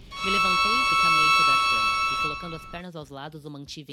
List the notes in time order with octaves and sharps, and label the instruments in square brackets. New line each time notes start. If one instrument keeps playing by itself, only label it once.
[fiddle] C#6 E6